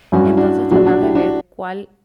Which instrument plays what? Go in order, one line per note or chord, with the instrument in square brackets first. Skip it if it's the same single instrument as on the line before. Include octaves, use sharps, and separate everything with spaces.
[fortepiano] G2 F#3 C#4 [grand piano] F#4
[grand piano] E4
D4 F#4
[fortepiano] A#1 A#2 F#3 [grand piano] D4 F#4
[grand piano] D4 F#4
E4 G4
D4 F#4